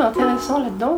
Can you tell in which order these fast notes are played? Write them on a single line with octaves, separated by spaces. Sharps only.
F#4 D4 A#4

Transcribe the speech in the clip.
intéressant là-dedans,